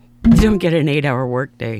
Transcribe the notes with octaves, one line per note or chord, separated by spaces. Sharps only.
A#3
E3
F4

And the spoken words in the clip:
you don't get an eight hour workday.